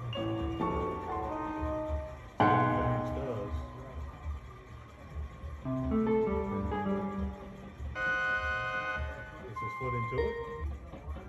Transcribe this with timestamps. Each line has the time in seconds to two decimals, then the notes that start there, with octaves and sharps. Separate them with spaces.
0.13 A1 C#5 F7
0.60 F1 D2 G2 A5 C#6
1.07 A2 F#5 A5 C6
1.28 D#4 D#5
2.40 B1 G#2 F#5 G5
5.65 C3
5.91 A3
6.07 A4
6.27 G3
6.51 G2
6.71 G#4
6.86 G3
7.95 C5 D#5 F#5 F#6
9.56 C6
10.18 A#4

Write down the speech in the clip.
See what Tharrance does. His foot into it. A